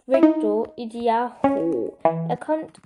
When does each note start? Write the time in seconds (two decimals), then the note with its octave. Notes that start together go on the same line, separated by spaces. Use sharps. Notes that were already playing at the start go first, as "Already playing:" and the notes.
0.14 E4
0.23 D#4
1.44 C#4
2.05 E3